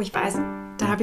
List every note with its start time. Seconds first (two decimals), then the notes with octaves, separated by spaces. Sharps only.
0.14 F3 G4 F#5
0.34 G3 D4
0.81 A2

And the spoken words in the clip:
ich weiß, da habe